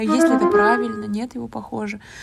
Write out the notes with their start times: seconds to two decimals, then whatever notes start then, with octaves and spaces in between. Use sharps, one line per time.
0.06 D#4
0.17 E4
0.28 C4
0.40 F4
0.51 G#4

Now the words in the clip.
Есть ли это правильно? Нет его, похоже.